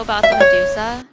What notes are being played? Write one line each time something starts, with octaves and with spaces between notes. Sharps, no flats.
E5
G5
C#5